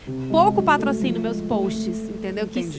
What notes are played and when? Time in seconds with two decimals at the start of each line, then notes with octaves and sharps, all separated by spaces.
0.07 C3
0.30 G#3
0.54 F#3
0.78 A3
1.02 F3
1.26 G#3
1.50 A3
1.74 A3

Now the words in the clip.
pouco patrocino meus posts, entendeu? Entendi.